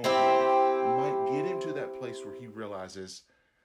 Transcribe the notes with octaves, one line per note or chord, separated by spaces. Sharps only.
C4 E4 G4